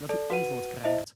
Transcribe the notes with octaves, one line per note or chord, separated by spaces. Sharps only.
A4 D5 A5
F#4 B4 F#5 D#7
E4 C5 D#5 E5 A5